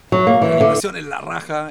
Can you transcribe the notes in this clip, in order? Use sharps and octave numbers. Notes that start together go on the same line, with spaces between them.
F#3
A#3
E3
D3